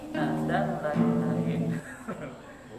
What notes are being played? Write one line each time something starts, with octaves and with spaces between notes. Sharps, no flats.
D#2 D#4
E2 A#2 F3 A3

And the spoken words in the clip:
Nah dan lain-lain.